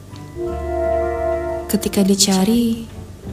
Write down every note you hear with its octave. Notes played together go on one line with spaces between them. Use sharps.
F4 A#4 E5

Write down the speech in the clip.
Ketika dicari,